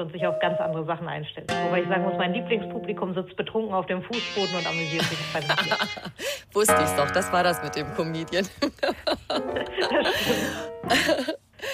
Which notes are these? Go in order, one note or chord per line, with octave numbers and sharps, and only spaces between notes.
D#5
F3 G4
F3
G#4
C#4
D#3 D4
G5
G#4
F#2 D#5
B3 C4 G#4 A4 C5
F4 F#4 A4 B4 D5
F#4 A4 B4 C5 G5 A#5
F1 D#3 G#3 C#4 C5 G5
A#4 E5
E2 F#3 F4 C6